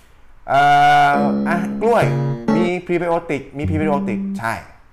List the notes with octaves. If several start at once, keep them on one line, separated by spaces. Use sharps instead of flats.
C#2
A#2 C#3
C2 A3 C#4
F#2
G3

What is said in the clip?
อะกล้วยมีพรีไบโอติกมีพรีไบโอติกใช่